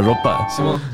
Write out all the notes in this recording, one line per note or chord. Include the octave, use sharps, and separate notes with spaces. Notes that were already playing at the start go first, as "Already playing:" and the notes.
Already playing: F#2 F#5 G5
A5
C#6
D3 G3 C#4